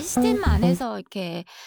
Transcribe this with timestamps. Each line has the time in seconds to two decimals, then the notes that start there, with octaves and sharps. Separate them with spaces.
0.17 B3
0.46 D#2
0.63 F3